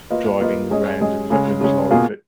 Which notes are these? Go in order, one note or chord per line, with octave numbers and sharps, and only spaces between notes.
A#3 F4 B4 D#5
A#3 F4 B4 D#5
G#3 C#4 G#4 D#5
G#3 C#4 G#4 D#5
C#3 G#3 C#4 G#4
C#3 G#3 C#4 G#4
B2 A#3 F4 G#4